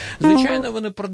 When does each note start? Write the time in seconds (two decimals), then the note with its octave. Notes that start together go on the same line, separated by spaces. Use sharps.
0.24 D#4
0.35 C4
0.49 C4